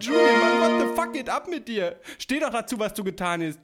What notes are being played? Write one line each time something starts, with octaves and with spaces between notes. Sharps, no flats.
A#3 F4 A#4 D#5